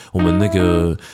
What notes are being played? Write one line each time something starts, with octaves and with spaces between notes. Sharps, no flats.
D#4
E4
D#4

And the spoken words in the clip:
我们那个